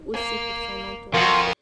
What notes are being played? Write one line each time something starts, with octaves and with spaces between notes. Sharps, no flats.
A#3
F2 F4 F#4 A#4 C#6